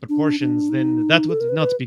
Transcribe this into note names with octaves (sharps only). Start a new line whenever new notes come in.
D4
D4
D#4
A4
A#4
B4
B4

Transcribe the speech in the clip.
proportions, then that would not be